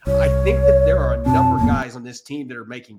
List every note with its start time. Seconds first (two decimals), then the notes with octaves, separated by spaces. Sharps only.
0.07 C2 C#5
1.26 F2 B2 C4 A5
1.59 D1 F2 A#3 B3